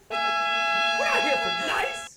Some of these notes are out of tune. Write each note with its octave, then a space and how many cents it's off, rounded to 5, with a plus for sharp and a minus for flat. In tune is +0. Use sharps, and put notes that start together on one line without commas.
E5 +35 G#5 +0